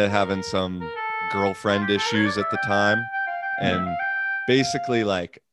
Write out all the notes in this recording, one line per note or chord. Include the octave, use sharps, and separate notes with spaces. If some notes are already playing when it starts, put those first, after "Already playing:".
A#4
A#4
A4
F4
G4
A4
A#4
C#5
D5
E5
G5
G5
G5
F5
G5
F5
E5
F5
G5
F5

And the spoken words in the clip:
of having some girlfriend issues at the time. And basically, like,